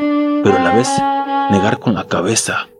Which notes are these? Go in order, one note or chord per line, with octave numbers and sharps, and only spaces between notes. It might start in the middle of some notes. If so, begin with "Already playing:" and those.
Already playing: D4
C4
C#4
C#4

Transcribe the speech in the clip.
Pero a la vez negar con la cabeza.